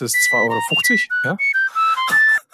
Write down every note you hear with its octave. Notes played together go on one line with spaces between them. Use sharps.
B6
A#5
F7
B6
F#6
C#7
G6
E6
C6
A6